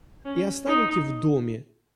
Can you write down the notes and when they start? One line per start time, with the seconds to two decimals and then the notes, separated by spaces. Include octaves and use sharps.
0.25 C#4
0.66 D#4